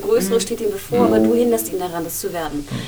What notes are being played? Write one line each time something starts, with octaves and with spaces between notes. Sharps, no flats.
A#2
A2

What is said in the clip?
Größeres steht ihm bevor, aber du hinderst ihn daran, das zu werden.